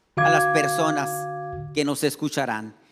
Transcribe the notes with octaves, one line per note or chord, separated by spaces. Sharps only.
D3 F#4 F5 D6 G#6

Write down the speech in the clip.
a las personas que nos escucharán.